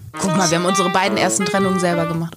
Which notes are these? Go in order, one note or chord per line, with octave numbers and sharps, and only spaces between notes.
D#3
D#4
G4
A2
G#4
G4
D4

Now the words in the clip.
Guck mal, wir haben unsere beiden ersten Trennungen selber gemacht.